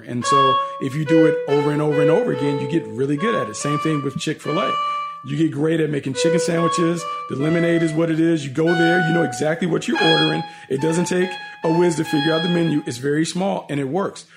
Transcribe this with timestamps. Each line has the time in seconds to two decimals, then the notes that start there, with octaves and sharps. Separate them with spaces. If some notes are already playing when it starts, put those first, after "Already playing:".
0.22 C#5
1.06 B4
1.49 A4
1.91 B4
2.33 A4
3.18 C#5
3.60 D5
4.45 D5
6.14 B4
6.56 C#5
6.99 D5
7.41 E5
8.67 F#5
9.94 G#5
10.79 A5
11.21 G#5
11.63 A5
12.05 G#5